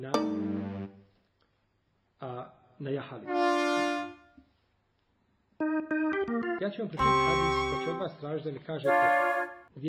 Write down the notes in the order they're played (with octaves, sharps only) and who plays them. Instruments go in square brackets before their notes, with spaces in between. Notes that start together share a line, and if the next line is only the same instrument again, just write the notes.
[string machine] G2 [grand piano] A3 [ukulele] D#4 [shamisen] D5
[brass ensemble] D4 F4
[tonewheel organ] D#4
D#4
G4
A#3
F4
[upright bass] C#2 [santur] C4 [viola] G4 [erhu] C#6
[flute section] D4 F4 C#5